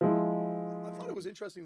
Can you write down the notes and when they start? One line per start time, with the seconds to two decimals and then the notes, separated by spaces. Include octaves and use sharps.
0.01 F3 G#3 E4